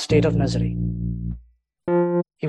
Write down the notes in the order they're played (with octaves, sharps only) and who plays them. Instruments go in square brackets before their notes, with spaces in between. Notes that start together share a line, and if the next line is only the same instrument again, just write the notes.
[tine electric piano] A#1
F3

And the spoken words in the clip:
state of misery. He